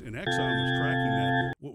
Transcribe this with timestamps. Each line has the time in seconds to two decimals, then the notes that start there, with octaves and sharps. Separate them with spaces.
0.27 C3 F4 A4 G5 G#6 A6